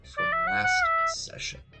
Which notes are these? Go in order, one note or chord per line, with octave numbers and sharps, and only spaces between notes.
D5
E5
F#5
F#5
E5